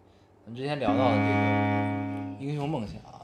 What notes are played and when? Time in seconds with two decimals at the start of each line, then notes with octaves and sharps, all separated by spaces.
0.88 G#2 C#4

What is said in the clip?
咱们之前聊到的这个英雄梦想、